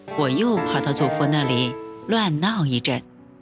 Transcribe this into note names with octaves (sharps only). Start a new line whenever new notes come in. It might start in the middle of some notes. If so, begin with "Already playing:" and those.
G3 A3
A#3 D4 E4 F4 A4
D3 D#3 D#4 A#4 F5
E4 A4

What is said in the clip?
我又跑到祖父那里乱闹一阵。